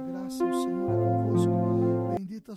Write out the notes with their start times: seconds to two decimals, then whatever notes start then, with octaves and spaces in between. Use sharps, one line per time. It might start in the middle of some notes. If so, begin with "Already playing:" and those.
Already playing: C4
0.40 F4
0.88 A2
1.34 F3
1.81 C4